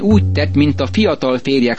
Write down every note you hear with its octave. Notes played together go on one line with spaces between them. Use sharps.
F#2 C4